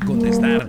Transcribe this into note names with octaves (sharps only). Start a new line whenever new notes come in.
G3
A#3
G3
A#3